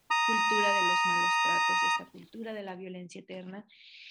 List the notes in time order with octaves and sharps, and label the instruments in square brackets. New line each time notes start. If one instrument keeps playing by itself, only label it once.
[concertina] A#5 D#6